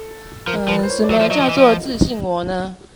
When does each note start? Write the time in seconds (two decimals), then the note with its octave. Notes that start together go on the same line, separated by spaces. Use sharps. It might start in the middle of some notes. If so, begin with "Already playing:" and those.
Already playing: A4
0.47 F3 A#4
0.68 F3 B4
0.83 C5
0.90 C#5
1.03 D5
1.10 F#3
1.17 F3 E5
1.31 F#3 D#5
1.41 F3
1.49 E3
1.58 F3